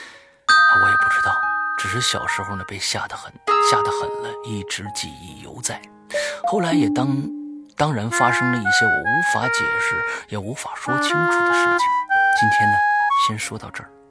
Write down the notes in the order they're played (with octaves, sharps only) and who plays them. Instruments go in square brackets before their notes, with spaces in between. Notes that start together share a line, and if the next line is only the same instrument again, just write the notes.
[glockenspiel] D#6 G6
[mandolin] G#4 A#5 E6
[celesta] D5
F5
D4
[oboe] F4
F#5
G#5
A#4
D4
F4
B5
G5
G#5
C#6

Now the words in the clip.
我也不知道，只是小时候呢被吓得很，吓得很了，一直记忆犹在。后来也当，当然发生了一些我无法解释也无法说清楚的事情。今天呢，先说到这儿。